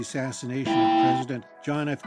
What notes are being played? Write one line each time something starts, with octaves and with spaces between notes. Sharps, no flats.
A#3 E4 G5